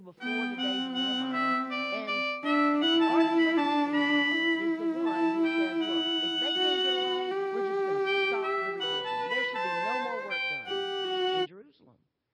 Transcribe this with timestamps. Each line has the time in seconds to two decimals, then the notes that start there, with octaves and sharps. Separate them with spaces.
0.20 B3 G5
0.58 C4 F#5
0.95 F#5
1.33 E5
1.71 D5
2.07 D5
2.44 D4 E5
2.82 E4 F#5
3.01 A5
3.20 A5
3.38 B5
3.57 D4 A5
3.94 B5
4.32 E4
5.06 A5
5.44 G5
5.82 F#5
6.56 F#4
7.30 G4
8.06 G5
8.43 E5
8.81 B4 F#5
9.06 A5
9.30 B5
9.55 C5 A5
10.30 G5
10.67 G4 F#5
11.05 F#4